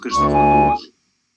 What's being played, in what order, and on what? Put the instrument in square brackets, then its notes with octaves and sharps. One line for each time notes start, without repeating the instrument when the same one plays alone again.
[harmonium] D2 [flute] C#6
[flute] G#5